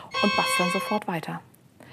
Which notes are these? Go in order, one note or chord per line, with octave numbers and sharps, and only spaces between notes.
C5 C#6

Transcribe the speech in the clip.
und basteln sofort weiter.